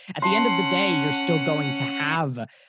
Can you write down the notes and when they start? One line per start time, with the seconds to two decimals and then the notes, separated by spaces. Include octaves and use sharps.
0.22 C#4 F#5 A5 C6